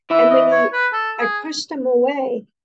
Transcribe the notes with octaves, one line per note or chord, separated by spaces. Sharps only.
E3 E4 E5
D#5
C#5
B4
A4
G#4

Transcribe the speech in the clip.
And when he i pushed him away